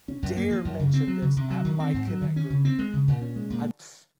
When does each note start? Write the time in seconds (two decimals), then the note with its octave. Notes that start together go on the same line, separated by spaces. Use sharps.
0.08 C#4
0.22 F#2
0.37 A#3
0.51 F3
0.65 F#2
0.79 C#3
0.93 C4
1.07 F#3
1.22 C#3
1.36 C3
1.50 F#3
1.65 D#3
1.80 C4
1.94 G#2
2.07 F#3
2.22 D#3
2.36 C#4
2.50 C#3
2.65 C4
2.79 G#3
2.93 C#3
3.08 A#2
3.22 C#4
3.36 G#3
3.50 A#2